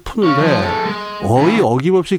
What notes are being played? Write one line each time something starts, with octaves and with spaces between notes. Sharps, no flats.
C#4 F5
F3 C5
G#3 A4
G#3
C#3 E3